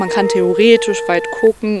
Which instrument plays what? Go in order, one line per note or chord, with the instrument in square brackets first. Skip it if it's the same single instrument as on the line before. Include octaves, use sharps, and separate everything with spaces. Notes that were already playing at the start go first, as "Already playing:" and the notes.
Already playing: [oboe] A#5
[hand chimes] A#4
A4
A#4
[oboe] A5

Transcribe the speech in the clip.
man kann theoretisch weit gucken